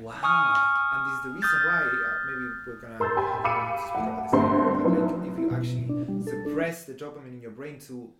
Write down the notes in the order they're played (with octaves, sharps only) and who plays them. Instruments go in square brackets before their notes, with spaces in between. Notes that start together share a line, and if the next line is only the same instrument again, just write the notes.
[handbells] G#5 C#6 D#6 F6
D#6 F6 G6 A6
[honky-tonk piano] A#4 C6 E6 G6 A6
G4 G5 G#5 B5
F5 B5 D6 E6 C#7 D#7
A3 F#5
G1 G2 A3 C4 C6
F3 F#3 B3 C#4 D#4 E4
[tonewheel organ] E4
B2
D4
G3
A4
D4